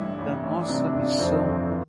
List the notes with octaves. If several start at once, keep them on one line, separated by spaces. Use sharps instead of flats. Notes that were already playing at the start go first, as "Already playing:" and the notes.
Already playing: A1 G2 E4
A1
A1
D4
C3 D#4
D4
G1
F2 C4
G1
E3